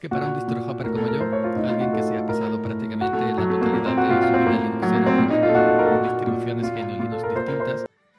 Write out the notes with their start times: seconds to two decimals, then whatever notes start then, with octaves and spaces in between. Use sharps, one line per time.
0.11 A#2 F#4
0.48 A#2
0.84 A2 A#4
0.96 A4
1.08 A#4
1.20 A2 C5
1.32 C#5
1.44 F4
1.56 A2 D#4
1.69 F4
1.81 F#4
1.92 A2 A4
2.29 A2 A#4
2.65 A2
3.01 A2 F#4
3.13 A3
3.38 A2 F#3
3.50 A3
3.61 A#3
3.73 A#2 A#3
3.86 C4
3.97 F#4
4.09 A#2 F4
4.22 F4
4.34 C4
4.46 A2 A#3
4.82 A2 F#3
4.94 A#3
5.06 C4
5.18 A#2
5.30 D#4
5.43 F4
5.49 A4
5.54 A#2 F#4
5.67 A4
5.79 A#4
5.86 A4
5.91 A#2 F#4
6.27 A#2
6.63 A#2 F4
6.99 A#2 F4
7.12 A4
7.23 A#4
7.36 A#2 C5
7.48 A#4
7.60 C5